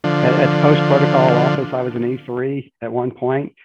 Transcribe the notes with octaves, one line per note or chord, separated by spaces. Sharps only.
D3 F3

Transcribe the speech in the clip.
At, at the post protocol office, I was an E3 at one point.